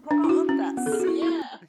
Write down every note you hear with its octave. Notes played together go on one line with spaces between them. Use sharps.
D4
E4
F#4
C#4
B3
A4
G#4
F#4
E4
E4